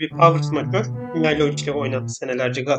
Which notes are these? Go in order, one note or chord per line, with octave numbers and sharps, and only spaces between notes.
D3
B2
B3
D2
A#2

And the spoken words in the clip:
bir power smaçör Mihailovic ile oynattı senelerce.